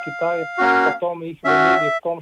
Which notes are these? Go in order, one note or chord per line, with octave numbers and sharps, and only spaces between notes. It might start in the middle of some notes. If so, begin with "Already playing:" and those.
Already playing: F5
A#3 C#4 F#4
C#4 F#4 E5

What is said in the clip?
Китае. Потом их винили в том,